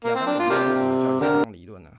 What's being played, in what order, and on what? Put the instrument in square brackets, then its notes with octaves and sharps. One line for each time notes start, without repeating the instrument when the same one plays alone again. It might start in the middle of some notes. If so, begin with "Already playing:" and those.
[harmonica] A#3
C4
D4
F4
[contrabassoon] A#2
[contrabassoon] C3 [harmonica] A#3 D4 G4
[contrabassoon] D3 [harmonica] D4 G4 A#4